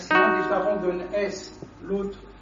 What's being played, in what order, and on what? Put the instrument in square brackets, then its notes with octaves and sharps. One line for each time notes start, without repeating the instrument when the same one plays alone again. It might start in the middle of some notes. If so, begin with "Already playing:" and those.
[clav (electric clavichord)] D#4 F#4